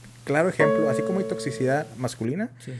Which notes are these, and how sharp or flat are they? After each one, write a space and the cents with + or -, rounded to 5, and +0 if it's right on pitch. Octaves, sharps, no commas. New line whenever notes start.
A3 +15 C#5 +0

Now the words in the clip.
claro ejemplo, así como hay toxicidad masculina,